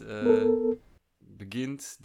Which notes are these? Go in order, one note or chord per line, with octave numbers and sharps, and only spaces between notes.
B3 A4 A#4